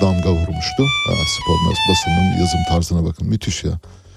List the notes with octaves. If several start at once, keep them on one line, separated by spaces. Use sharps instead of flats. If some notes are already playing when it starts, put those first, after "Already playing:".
Already playing: E5
F#5
D6
C#6
B5
A5
G5
F#5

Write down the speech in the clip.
damga vurmuştu. Ha, spor bas- basının yazım tarzına bakın müthiş ya.